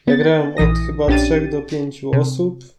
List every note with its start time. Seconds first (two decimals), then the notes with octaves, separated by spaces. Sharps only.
0.08 B3 A6
0.57 A#1 E3 D#6 A#6
1.08 A#1 C#4 D4 G4 A6 D#7
2.13 C3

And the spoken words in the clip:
Ja grałem od chyba trzech do pięciu osób.